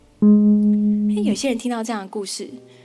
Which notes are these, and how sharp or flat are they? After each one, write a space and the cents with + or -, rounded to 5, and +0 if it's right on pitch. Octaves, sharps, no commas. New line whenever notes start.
G#3 +10